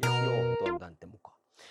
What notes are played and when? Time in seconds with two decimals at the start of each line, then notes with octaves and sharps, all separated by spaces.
0.03 B2 A#4
0.66 F4